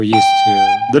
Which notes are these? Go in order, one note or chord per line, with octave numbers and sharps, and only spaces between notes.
G5